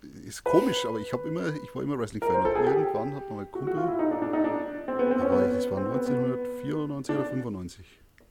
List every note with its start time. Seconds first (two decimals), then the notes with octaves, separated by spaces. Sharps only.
0.46 B4
2.22 A#4
2.34 C5
2.45 A4
2.55 G#4
2.67 G4
3.55 F#4
3.67 F#4
3.77 F4
3.88 E4
3.99 D#4
4.11 D4
4.22 D4
4.33 D#4
4.44 D4
4.88 C4
4.99 B3
5.11 C4
5.21 C#4
5.32 B3
5.77 C4
5.92 B3
6.06 B3
7.09 D4